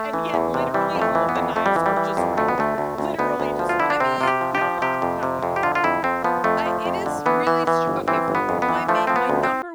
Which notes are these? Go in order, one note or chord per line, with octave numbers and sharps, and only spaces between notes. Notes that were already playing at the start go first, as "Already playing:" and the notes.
Already playing: A3
E3
E2
C3
E3 G3
F2
A3
E3
B3
F2
F2 A3
G3
E3
G3
E3
F2
D2 A3
B3
D2 A3
D2
D2
D2 B3
D2
F3
F4
D3 E4
D4
C3 C4
C3 F4
G4
F3
G4
F3
C3 G4
F2
C3
F2
G4
D3 F4
F4
F2 E4
F2 C4
F3 B3
F2 A3
F3
F2
D3
E3 B3
E3
E3
G1
E3 C4
G1
B3
F2
B3
E3
F3 A3
F3 C4
B3
D2
C4